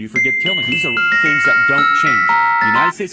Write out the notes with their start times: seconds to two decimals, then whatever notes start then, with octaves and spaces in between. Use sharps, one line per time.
0.16 C7
0.46 F#7
0.72 E7
0.97 F6
1.12 A#6
1.26 C#7
1.45 F6
1.78 E6
2.07 B6
2.29 A#5
2.61 A6
2.75 C6